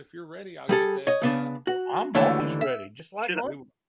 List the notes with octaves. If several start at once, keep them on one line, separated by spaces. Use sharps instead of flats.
G3 G#4 A4
C#5 D#5
C#3 B3 D4
F#4
D#2 D3 E3 A3 C#5
E5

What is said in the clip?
If you're ready, I'll get that. Uh, I'm always ready, just like Should I-